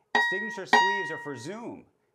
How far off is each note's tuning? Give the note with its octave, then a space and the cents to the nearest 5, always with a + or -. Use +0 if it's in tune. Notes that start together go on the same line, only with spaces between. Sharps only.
A#5 +30
A#5 +25